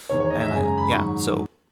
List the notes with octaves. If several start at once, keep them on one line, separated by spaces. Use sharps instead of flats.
E2 D#3 A#3 C#5
C#5
D#5
E5
F#2 C#3 G#3 G#5
A#5
B5
G#2 D#3 F#3 C#6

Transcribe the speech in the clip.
And I, yeah, so